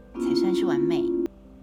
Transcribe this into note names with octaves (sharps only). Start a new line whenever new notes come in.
A#3 B3 C#4 E4 F4